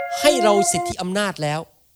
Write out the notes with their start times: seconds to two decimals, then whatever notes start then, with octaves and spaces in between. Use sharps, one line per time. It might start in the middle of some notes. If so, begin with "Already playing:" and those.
Already playing: C#5 F5
0.25 F4
0.70 F4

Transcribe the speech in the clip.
ให้เราสิทธิอำนาจแล้ว